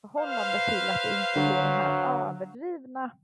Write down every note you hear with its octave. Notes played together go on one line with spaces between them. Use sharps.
B4 C5 F5
D3 F#3